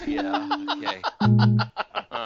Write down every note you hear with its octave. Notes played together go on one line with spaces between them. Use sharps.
D4
A#2 G#3